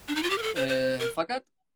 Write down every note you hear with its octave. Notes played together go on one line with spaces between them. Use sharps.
D4
D#4
F4
G4
A#4
A4
C5
C5
A#4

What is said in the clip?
E, fakat